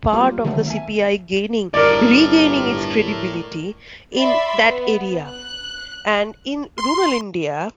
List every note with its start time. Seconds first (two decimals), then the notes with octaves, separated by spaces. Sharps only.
0.12 F#3 G3 A#3 F4 G4
0.45 D3 D#3 F#3 G#3 A3 B3
0.67 E5 G#5
1.74 G1 A2 A#4 D5
4.14 D5 E5 B5 C6
4.65 B3
5.28 F#6
6.78 C6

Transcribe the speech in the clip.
part of the CPI gaining, regaining its credibility in that area. And in rural India,